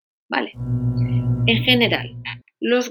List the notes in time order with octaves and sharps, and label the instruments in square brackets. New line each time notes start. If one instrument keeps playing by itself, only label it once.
[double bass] A#1 B2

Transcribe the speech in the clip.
¿vale? En general, los